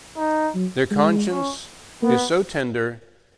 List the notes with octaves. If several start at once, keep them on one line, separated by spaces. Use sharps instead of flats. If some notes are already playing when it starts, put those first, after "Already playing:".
D#4
F#3
G#3
C#4
A#3 B3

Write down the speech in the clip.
Their conscience is so tender